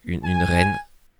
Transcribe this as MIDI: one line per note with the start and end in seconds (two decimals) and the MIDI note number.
0.23 0.77 80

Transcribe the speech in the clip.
une, une reine.